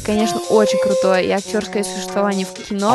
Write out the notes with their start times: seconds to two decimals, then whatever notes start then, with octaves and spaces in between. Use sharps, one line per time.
0.14 F4
0.47 C5
1.47 F#3